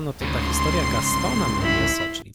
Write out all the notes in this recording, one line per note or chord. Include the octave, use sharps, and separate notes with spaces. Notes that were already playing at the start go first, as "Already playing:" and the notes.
D2 G#2 C#3 C6
C2
E4 B5